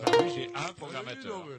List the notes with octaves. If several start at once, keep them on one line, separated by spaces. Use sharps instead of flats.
F4
A#4
F4